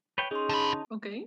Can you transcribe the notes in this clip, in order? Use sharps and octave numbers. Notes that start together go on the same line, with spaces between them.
B4 C#5 G5
C#4 D#4 G#4 C6
D3 B4 A5